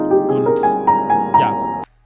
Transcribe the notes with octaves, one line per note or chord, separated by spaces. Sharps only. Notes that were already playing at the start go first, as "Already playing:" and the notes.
Already playing: D3 D#4 F4 G#4
G4
G#4
A#4
G#5
A#5
G#5
A#5